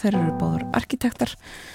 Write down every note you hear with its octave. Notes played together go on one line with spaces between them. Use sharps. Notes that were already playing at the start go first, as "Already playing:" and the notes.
A2 F#3 B3 G5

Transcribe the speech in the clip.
Þær eru báður arkitektar.